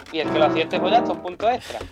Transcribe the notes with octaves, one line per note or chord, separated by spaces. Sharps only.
C2 G#2 C3 F#3 E4
A2 E3 G3 A#3 D#4 E4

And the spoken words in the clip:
Y el que lo acierte, pues ya está, un punto extra.